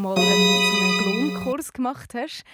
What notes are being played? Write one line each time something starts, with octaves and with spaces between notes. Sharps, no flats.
F#3 G4 G#4 F5 B5 D#6